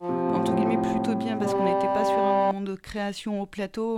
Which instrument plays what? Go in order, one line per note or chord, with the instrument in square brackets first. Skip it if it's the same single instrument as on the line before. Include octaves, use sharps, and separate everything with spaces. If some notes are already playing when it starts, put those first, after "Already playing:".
Already playing: [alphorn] F3
[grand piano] C3
A2
A2
C3
[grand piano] C3 [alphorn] G3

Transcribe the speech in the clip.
entre guillemets plutôt bien parce qu'on n'était pas sur un moment de création au plateau,